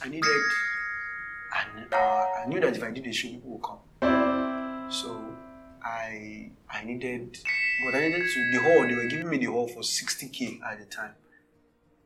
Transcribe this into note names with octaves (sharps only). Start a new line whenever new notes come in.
D#6 F6 G#6 A#6 C7 C#7
C#5 F5 F#5 A#5
C4 E4 D5
B6 C#7 E7
G#6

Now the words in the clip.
I needed, and uh, I knew that if I did a show, people would come. So I I needed, but I needed to the hall. They were giving me the hall for sixty k at the time.